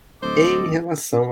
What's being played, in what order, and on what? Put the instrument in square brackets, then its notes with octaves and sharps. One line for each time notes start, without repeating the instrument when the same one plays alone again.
[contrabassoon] D1 [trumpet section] A4 D#5 D6 [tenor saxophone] C5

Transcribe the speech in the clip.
em relação